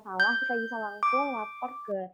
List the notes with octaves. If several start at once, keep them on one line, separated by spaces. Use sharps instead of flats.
G6
D6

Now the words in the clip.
salah, kita bisa langsung lapor ke